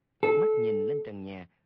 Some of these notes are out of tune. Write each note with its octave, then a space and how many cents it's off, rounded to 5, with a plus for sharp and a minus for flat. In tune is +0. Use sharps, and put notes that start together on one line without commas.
A4 -20